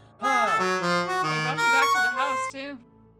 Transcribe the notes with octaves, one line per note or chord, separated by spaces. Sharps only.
G#4
A4
F#3
F3
F#4
D#3
A#4
C#6
F#5
C5